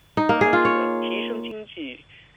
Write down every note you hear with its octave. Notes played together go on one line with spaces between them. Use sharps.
D#4
A#3
G#4
F4
C#5